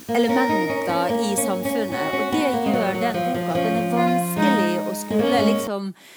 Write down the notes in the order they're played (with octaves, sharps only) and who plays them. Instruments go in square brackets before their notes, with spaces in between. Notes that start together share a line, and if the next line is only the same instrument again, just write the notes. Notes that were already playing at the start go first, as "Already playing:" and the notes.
[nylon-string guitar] A#3
[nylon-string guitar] C#4 [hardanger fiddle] A#4
[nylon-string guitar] D#4
C#4
C#4
A#3
C#4
C#4
[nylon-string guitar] C#4 [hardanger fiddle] F#4
[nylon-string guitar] C#4
B3
A#3
G#3
F#3
F#3
F3
F3
[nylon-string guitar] F3 [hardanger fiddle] C#4
[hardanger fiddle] F4
[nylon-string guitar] G#3 [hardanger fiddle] D#4
[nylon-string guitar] G#3
[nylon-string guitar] A#3 [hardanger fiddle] C#4
[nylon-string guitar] G#3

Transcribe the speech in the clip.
elementer i samfunnet? Og det gjør den boka at den er vanskelig å skulle liksom